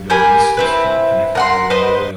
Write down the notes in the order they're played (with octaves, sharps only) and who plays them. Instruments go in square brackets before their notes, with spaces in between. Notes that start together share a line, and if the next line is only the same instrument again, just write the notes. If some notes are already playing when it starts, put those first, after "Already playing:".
[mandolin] G4 A#4 G#5 B5
C4 E4 B4
A#4 F#5 C6
B4 C5 D#5